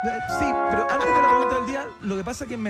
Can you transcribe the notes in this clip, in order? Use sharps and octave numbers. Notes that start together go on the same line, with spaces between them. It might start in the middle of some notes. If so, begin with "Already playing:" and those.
Already playing: F#5
G#3 C#4 F4 F5
C#5
B3 F4 B4